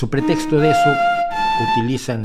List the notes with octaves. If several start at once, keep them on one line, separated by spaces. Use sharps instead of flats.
D#4
F5
A5